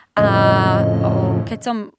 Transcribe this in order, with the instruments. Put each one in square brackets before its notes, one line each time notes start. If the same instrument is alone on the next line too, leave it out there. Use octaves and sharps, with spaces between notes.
[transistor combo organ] F2 A2 C#3 [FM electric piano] D#5